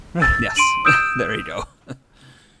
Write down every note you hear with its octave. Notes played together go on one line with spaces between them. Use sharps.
E6 A6
C6 D7 D#7 F#7
D#6 E6 G6 D7 E7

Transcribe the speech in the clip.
Yes, there you go.